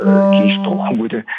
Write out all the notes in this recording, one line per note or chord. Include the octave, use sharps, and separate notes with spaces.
G3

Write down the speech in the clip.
gesprochen wurde,